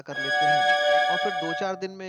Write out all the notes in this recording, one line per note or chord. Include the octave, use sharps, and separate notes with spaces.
D5 F#5 G#6